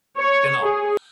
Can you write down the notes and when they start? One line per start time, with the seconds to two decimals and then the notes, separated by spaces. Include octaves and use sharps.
0.18 C#5
0.63 G#4